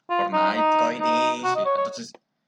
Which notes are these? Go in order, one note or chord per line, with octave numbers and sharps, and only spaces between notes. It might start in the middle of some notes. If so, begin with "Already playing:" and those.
F4
D#4
D#4
D#4
F#4
D#5
C#5
C#5